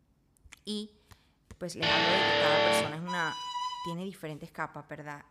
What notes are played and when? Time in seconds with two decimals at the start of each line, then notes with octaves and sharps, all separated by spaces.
1.83 A2 D4
3.07 B5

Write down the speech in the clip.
Y pues les hablo de que cada persona es una, tiene diferentes capas, ¿verdad?